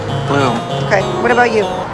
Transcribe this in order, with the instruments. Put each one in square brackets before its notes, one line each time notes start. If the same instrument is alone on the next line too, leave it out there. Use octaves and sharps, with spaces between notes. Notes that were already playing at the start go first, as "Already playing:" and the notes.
Already playing: [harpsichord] C4 [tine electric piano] A#4
[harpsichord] C#3
F3
[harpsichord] C#3 [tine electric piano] C5
[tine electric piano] G#4
[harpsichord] G#3 [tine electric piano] F#4
[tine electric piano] F4
F#4
[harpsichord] A#2 [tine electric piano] A#4
[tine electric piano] C5
[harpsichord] F#3 [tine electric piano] C#5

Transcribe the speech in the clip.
Blue, Okay, what about you?